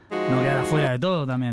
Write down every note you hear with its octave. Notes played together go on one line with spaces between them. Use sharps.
F3 G#3 D#4 F#4